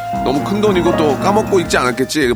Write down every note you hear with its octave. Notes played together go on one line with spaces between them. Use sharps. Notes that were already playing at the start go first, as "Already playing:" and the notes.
Already playing: F5
C2
A#2
C2
C#5
A#2 D#5
C2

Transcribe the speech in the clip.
너무 큰 돈이고 또 까먹고 있지 않았겠지.